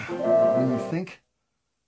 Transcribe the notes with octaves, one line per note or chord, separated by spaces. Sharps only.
F3 C4
D5
A#2 E5
G3 C4
A#2
G3 C4